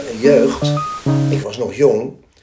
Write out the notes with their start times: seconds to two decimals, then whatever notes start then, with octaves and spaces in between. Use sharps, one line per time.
0.25 A#3 C#4
0.62 D3 D5
0.77 D#6
1.06 C#3 D#4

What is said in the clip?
jeugd, ik was nog jong,